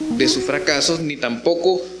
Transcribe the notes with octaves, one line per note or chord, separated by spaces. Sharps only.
D#4
A#3
D#4
F#4